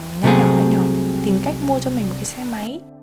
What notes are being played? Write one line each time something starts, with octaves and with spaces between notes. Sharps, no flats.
C2 C3 F#3 A3 C4 G#4